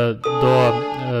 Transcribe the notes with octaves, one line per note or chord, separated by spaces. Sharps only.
D4 G#4 A4 D#6